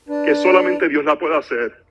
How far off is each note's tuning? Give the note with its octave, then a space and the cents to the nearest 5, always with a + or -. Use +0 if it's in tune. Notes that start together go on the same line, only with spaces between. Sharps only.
D4 +0 B4 -10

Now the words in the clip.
que solamente Dios la puede hacer